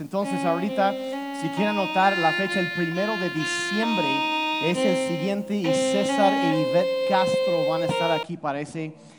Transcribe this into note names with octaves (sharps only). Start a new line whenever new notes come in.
C#4
C4
C#4
D#4
F4
F4
F4
F4
D#4
C4
C4
C#4
C5
A#4